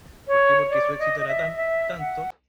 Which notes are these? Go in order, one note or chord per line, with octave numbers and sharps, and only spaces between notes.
C#5
D5
D#5
D#5
E5
E5
F#5